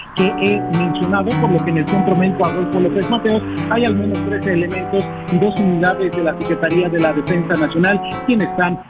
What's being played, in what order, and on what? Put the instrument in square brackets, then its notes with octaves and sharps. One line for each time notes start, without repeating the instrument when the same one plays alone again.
[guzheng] F#3 A3 D4 G4
B2
F#3 A3 D4 G4
F#2
D#3 F#3 B3 E4
F#2
D#3 F#3 B3 E4
C#3
F3 A3 D4
C#3
F3 A3 D4
G2
E3 G3
G2
E3 G3
E3
G3 B3
E3
G3 B3
F3
G#3 C4
F3
G#3 C4
E3
A3 C#4 E4 A4
E3
A3 C#4 E4 A4
F#3
A3 C4 E4
F#3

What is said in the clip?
que he mencionado, por lo que en el centro médico Adolfo López Mateos hay al menos 13 elementos y dos unidades de la Secretaría de la Defensa Nacional quienes están